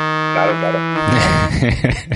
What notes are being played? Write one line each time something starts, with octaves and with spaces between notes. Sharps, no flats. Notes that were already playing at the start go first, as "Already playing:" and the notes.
Already playing: D#3
E3
D#3